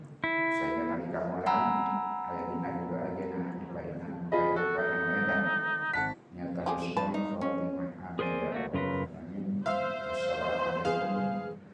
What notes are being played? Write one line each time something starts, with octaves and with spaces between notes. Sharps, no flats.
E4
F#5 G#5 A#5 B5 E6
F4 G#4 D#5 B5
F#4 A4
D#4
G#1 F#5 A5 B6
F3 G4 G#4
F2 B4 A5
D#4
C#4
G#4 A#4 C5 D5 G#5
A3 A#3 F#4
F#2 C#3 F4 A#4 B4
C5 E5 F5 E6
G#4 B4 F5